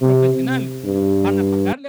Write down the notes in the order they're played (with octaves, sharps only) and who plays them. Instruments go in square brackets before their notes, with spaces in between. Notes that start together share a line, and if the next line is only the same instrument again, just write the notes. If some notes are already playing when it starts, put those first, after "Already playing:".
Already playing: [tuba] C3
G2